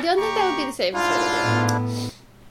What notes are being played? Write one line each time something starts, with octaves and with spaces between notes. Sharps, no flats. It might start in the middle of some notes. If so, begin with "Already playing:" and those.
D#2 G4 A#5 C#6
G#2 D4 E4 F4
A2 B3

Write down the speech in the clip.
don't think that would be the safest way to do it.